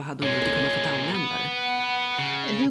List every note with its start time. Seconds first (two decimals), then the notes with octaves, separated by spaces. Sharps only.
0.22 A#2 G#3 C#5
1.15 B3
1.54 F#5
2.19 C#3